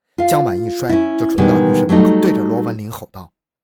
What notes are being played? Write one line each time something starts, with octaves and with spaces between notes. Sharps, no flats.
F4 F5
C#4 E4
B2 D#3 E3 G3 G#3
F#3 G3 A3 D#4